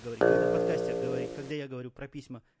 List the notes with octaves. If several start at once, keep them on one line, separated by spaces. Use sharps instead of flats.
A#1